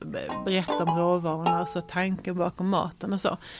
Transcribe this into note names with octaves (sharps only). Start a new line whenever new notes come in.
C4 D#4
D4 A4 B4
G#5 B5
A4 G#5 A#5